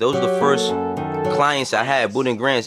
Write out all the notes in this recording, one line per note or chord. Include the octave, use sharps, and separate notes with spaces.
F#3 G4
A#3
A4
F#2
D#3 A4
F#3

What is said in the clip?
Those were the first clients I had, Buddha and Grands.